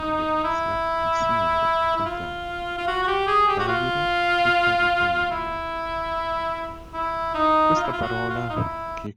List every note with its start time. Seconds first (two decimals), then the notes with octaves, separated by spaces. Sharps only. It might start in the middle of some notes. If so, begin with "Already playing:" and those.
Already playing: D#4
0.44 E4
1.97 E4
2.06 F4
2.78 F4
2.87 F#4
3.03 F#4
3.07 G4
3.27 G#4
3.48 G4
3.59 F#4
3.68 F4
5.31 E4
6.94 E4
7.35 D#4
7.75 F4
7.84 E4
7.93 F4
8.02 F#4
8.29 F4
8.50 D#4
8.56 E4